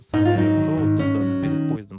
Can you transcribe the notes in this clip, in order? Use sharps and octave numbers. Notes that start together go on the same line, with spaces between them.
G#2 D#4
F4
F#3 D#4
D#3
G#2
G#2 C#4
F#3
D#3